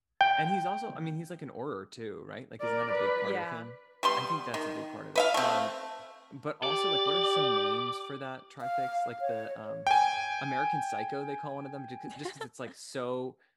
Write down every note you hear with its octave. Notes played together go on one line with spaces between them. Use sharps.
G5
A#4 D5
B4
G3 B3 C6
D#3
B4 E5 F5
A3 C4
G4 D5
F5
C#5
G5 G#5